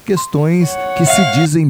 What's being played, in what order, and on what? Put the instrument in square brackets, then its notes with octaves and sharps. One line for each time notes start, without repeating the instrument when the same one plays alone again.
[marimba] C6
[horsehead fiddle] C#5 F#5
[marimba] E5 [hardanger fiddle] F5